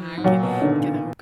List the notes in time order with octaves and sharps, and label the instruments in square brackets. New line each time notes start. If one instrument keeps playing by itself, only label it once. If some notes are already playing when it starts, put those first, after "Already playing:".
[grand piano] G#2
[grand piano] A#2 [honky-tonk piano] F#3
[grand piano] B2
[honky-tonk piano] D3 [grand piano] D#3
[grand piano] A#2